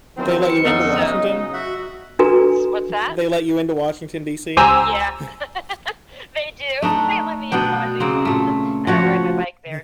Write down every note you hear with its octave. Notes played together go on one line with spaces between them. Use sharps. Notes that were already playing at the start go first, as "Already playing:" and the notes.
E2 D#3 E3 F#3 C4
B4 C#7
F2 C#3 B3 D#4 D#5 F#5 E6
F#3
F#4 E5 F#5
D4 F#4 A4 B4 G#5 A#5
C#2 G4 C5 G#5 A#5 E6
A3 D4 D#4
B2 B3 D4 G5
C#3 A#3 C4
A#2 A3
F3 F#4 C#5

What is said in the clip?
They let you And into so- Washington. What's that? They let you into Washington D.C. Yeah, they do. They let me into Washington. I don't ride my bike there.